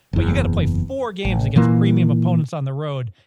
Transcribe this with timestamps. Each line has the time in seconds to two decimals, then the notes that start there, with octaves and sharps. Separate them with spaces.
0.13 F#1 E2
1.25 A1
1.56 A#2 E3 A#3